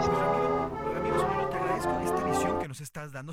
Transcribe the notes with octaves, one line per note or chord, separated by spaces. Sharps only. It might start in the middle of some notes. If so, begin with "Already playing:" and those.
Already playing: E2 C3 E3 G#4
D#2 C#3 F3 A4
F4
F#4
G4
F#4
E4
F2 D3 F3 F4
F4
F#4
G4